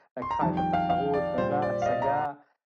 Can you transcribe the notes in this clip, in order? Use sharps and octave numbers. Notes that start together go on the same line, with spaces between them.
C6
A#5
F2 D#3 G3 A5
G5
F5
F5
D5
A#2 G3 C5
D5
F5
D#5
A#5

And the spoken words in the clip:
לקחה את התחרות, נתנה הצגה,